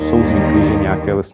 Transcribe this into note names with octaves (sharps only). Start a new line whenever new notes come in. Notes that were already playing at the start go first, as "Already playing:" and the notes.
Already playing: D#2 D#3 G3 A#3